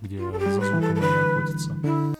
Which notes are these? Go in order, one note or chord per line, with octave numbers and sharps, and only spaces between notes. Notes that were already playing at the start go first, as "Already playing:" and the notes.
F4
A4
G4
G3
B4
E3
A4
A4
D3 B4
D3 E4